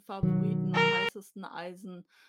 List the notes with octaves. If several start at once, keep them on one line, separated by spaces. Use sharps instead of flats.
B2 D#3 F#3
A#4